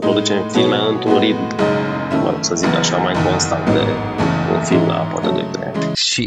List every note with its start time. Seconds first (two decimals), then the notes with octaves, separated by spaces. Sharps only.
0.02 A2 G#3 D#4
0.54 B2 F#3 B3 F#4 C#5
1.06 A2 G#3 B3 F#4
1.59 F#1 F#2 C#3 G#3 D#4
2.11 D#3 A3 C#4 E4
2.63 F#1 F#2 E3 B3
3.14 F#1 E2 D#3
3.66 A1 G#2 F#3 B3
4.18 F#1 E2 C#3 E3 A3
4.71 G#2 E3 G#3 C#4
5.22 C#3 F#3 A3
5.74 C#3 E3 G#3